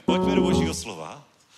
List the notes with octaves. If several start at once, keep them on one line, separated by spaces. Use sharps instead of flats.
F#3
C#2
F#3
E2